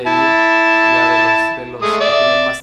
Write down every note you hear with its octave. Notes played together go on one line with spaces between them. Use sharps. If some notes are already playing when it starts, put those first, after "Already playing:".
E4 A5
G#3 A3 D#6
D5 E5